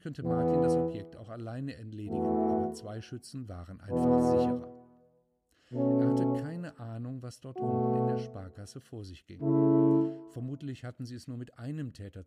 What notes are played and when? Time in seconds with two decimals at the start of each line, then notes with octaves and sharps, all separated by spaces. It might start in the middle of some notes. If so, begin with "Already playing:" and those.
0.22 E2 E3 B3
2.06 E2 E3 A3 F#4
3.89 E2 B2 B3
5.73 B2 A3 C#4
7.57 B2 A3 F#4
9.40 C#3 A3 E4